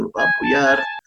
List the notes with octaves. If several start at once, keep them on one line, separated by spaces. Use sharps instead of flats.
G#5
A5
G#5
A5